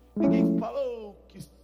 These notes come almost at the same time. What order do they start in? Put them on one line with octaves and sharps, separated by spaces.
G#3 E4 C#4 F3 A3